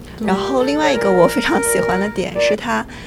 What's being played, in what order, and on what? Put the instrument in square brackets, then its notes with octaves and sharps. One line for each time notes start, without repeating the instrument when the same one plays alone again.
[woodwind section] A#2 G4
A4
C#5
A#2 A#4
A#2
A#2 D5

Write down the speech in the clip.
然后另外一个我非常喜欢的点是它，